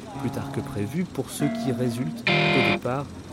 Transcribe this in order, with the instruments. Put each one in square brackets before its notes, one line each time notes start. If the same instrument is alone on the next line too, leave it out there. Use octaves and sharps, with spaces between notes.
[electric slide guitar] C#3
A#3 E5 F5
[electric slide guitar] D#3 E3 [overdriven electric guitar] G3 F4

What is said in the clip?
plus tard que prévu, pour ce qui résulte au départ